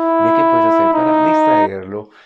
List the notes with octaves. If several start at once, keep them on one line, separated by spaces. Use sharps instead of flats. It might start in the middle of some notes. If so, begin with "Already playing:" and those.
Already playing: E4
D#4